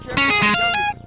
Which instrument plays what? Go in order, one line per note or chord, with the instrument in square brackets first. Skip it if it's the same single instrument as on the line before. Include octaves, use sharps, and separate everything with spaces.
[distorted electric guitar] C#4
G#4
G#3
F5
G#5